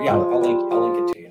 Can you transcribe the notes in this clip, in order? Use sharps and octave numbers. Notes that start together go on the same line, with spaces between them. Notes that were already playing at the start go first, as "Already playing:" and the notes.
Already playing: G#3
F3
G3
F3